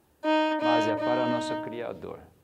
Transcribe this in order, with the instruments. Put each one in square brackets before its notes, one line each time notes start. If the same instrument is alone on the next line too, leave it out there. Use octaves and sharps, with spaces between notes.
[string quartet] D#4
D#4
D#4